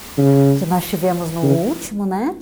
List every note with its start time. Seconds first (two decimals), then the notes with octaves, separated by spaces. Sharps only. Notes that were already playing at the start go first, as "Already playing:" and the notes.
0.18 C#3
1.43 C#3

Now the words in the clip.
que nós tivemos no último, né?